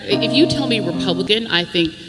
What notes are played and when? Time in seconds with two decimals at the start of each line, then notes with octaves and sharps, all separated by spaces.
0.12 C3 D#3 A#3 D#4
0.93 F2 C3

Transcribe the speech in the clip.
If you tell me Republican, I think